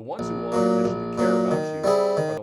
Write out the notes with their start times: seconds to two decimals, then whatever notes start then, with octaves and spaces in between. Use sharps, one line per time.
0.19 A#1
0.52 A#2 F#3 A#3
0.85 A#1
1.18 A#2 F#3 A#3
1.51 D#3
1.84 G3 C4 E4 G#4
2.17 D#3